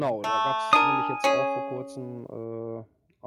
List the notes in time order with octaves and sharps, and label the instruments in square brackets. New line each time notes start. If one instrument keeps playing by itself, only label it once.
[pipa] A3
[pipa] D4 A#4 [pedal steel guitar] G#5 D#6
[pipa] C#4 G#4